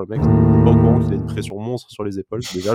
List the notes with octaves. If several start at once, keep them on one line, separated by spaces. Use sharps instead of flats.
D#2 A2